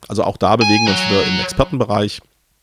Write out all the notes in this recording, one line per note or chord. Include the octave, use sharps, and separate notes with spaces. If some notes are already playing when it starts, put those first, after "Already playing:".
G#5
F#3